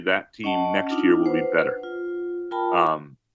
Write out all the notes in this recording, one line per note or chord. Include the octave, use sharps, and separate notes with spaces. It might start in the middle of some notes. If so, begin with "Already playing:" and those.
C#4 D#5 F#5 A5
D4 D#4 F4
B4 C5 F#5
F4
F4 A#4 G5 A5 B5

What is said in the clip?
that team next year will be better. Um,